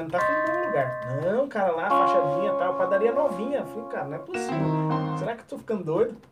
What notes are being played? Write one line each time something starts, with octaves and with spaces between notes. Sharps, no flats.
D#5 C6 C#6 G6 A6 B6
C#4 F4 C#5
A#3 F#4 E7
D#3 C4 E4
G1 C4 C6